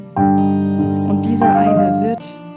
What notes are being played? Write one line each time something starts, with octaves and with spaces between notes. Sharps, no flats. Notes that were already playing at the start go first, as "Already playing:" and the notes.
G2 D3 G5
G2 D3
G2 D3 G5
F5
D#5
F5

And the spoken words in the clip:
Und dieser eine wird